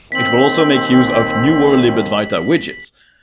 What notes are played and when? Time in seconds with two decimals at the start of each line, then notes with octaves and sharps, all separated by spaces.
0.12 D#2 C4 B6 F#7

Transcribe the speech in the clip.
It will also make use of newer libadwaita widgets.